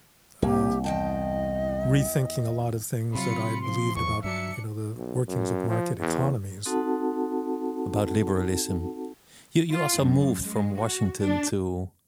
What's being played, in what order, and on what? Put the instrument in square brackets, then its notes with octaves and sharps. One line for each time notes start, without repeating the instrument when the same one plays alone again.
[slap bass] C2 [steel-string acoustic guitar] A#3 [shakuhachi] G4
[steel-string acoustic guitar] E2 G5 A5 [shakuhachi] D#5
[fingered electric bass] C3 [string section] F#3 F4 C#7 [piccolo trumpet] B5
[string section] F3 [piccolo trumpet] C6
[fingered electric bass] E2 E3 [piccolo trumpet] C#6
[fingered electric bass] G2 F#3 [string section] D4 C#7 [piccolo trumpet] E5
[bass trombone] B1
F#2
F3
E2
[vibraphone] C4 D#4 F#4 A4 F#5 A5
[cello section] F4
F#2
G#3
F#4
D4